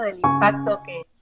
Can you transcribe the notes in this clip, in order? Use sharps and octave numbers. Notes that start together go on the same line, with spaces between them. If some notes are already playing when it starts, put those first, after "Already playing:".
C#3 G#5 C#6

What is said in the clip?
Del impacto que,